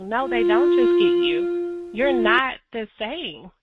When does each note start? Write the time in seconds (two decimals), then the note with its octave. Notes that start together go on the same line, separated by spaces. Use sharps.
0.24 F4
2.00 F4